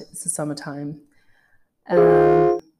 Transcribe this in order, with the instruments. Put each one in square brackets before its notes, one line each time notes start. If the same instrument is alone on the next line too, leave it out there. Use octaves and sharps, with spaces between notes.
[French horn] F4 [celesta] G#4 C5